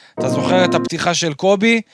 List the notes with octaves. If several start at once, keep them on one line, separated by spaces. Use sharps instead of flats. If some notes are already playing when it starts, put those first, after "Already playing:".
A#2 F#3 A#3 D#4
C4
C4
F4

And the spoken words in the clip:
אתה זוכר את הפתיחה של קובי?